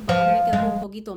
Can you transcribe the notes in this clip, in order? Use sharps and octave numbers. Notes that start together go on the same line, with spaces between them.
F3
G#3